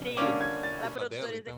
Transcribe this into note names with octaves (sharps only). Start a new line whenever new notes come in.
D3 G3 A#3 C#4 D6
G#6
A6